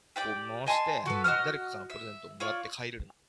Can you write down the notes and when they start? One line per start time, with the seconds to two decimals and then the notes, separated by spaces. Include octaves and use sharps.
0.16 G4 D5 G5
0.66 D#5 G#5 A5 C6
1.06 F#4 A4 B4
1.24 F#4 D#5 D#6 F6
1.90 E5
2.40 F4 C#5 D5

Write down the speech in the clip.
こう回して、うん誰かからのプレゼントをもらって帰れるの。